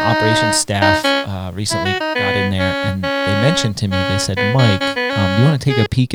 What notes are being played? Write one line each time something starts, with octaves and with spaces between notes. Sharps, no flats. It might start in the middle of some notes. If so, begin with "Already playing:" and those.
Already playing: D#4
D#4
C#4
E4
F#4
D#4
B3
C#4
C#4
C#4
B3
C#4
C#4
B3
C#4
G#4